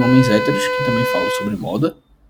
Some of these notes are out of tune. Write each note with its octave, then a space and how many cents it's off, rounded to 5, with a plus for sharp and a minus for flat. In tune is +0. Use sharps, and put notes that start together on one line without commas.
B4 +40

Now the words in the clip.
homens héteros que também falam sobre moda,